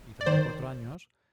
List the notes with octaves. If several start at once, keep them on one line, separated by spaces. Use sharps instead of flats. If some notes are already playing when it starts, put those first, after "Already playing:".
D5
D#3 C5